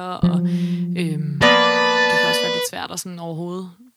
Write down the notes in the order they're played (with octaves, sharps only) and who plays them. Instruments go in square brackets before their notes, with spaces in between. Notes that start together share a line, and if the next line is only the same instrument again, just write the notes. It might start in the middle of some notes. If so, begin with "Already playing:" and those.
[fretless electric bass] F3 F#3
[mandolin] A#3 B3 D5 [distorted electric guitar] B4 [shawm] A5